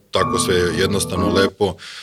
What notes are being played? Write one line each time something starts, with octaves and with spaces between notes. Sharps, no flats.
C#6
E2 B2 A3 D6
E2 B2 A3
G#2 G#3 B3 D4 C#6